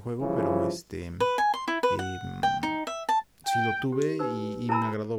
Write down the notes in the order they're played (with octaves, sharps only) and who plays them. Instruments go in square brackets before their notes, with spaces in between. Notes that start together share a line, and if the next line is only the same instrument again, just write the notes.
[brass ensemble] G2 C#3 E3 F3
[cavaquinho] B4
G#5
C6
E4
B4
F#5
G5
D#4
E5
A5
[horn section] G5
[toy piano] G4
D#4 B4 E6
E4 A#4 G#5 A#5 B5 E6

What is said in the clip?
juego. Pero este, eh, sí lo tuve y, y me agradó